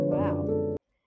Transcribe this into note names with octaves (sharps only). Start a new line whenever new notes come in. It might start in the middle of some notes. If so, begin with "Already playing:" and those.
Already playing: D3 F3 G#3 B4 C#5
D5
F#2
D5
G#3
A4